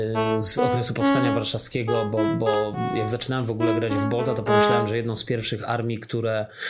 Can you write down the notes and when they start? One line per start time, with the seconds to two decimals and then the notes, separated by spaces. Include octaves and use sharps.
0.15 A3
0.58 B3
1.01 C#4
1.88 G#4
2.17 E4
2.46 G#4
2.75 F#4
3.61 E4
3.90 C#4
4.19 A3
4.48 G#3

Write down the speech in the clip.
z okresu powstania warszawskiego, bo, bo jak zaczynałem w ogóle grać w Bolta, to pomyślałem, że jedną z pierwszych armii, które,